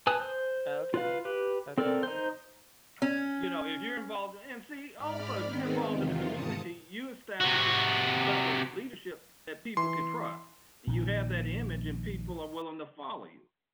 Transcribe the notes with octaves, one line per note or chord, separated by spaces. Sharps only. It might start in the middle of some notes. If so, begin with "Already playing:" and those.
B4 G#5 A5 D#6
C5
F4 B4 F5
G4 B4
C4 A4 A#4 D5
D#4 C5
C#4
G#2 D5 B5 F6
D#3 G#3 B3 C4
E2 C3 D#3 F4
G#2 A5 D#6 C#7
C3 F#4
E3 C6
A#1 A#2 D#3